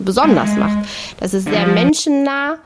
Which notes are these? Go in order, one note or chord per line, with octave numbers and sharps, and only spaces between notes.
G#3
A3
G#3
D3
F3